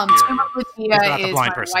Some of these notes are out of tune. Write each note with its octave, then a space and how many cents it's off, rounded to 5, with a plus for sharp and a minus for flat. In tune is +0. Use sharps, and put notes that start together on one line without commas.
D6 -25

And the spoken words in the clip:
Um, you're Tomb right, of yeah. He's Ligeia not the is blind my person.